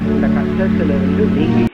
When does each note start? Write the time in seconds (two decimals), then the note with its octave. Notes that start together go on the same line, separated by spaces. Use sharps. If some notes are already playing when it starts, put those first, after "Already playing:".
Already playing: F#2 D3 F#3 A3
1.30 A#2 G3 A#3 D#4 F#4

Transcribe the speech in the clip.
இந்த கஷ்டத்திலிருந்து நீங்கி